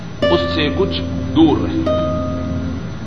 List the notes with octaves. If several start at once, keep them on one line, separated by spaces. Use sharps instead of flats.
F2 C4 D5
D#5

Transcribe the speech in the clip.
اس سے کچھ دور رہے۔